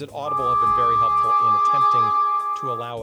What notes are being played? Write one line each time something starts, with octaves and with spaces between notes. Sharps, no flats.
G#4 D6